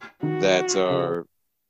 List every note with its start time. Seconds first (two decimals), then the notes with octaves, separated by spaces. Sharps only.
0.23 D#3 F#4
0.90 C#3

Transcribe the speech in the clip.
that are